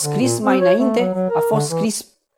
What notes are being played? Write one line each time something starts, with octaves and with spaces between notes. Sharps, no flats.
D3
A#2
C4
C#5
A3
F#3
F#3
A#4
D3
E3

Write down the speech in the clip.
scris mai înainte a fost scris